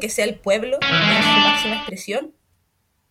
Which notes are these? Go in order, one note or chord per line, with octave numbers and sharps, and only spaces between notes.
C#4
E3
G#3
A3
D4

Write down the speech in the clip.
que sea el pueblo en su máxima expresión,